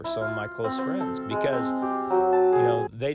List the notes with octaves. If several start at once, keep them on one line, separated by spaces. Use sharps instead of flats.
E4
F4
C4
C4
A4
G#3
C4
G4
F#3
A5
G#4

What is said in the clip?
or some of my close friends because, you know, they